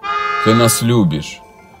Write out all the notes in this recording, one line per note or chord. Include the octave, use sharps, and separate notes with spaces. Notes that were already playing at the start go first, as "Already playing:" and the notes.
F3 G#4 D#6